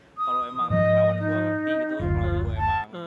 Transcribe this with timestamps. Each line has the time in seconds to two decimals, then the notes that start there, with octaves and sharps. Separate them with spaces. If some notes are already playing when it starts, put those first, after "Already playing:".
0.18 D#6
0.70 G#2 F3 D#5
1.20 D#4
1.99 F#1 D2 F4
2.57 A5